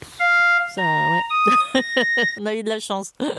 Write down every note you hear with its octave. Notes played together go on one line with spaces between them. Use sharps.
F5
A#5
D#6
A#6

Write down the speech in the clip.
ça ouais on a eu de la chance